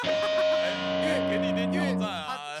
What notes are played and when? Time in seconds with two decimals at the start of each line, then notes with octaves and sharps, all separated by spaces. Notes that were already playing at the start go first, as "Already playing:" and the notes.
0.04 F#2 D#5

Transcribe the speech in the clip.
哎， 因为给你一点挑战啊！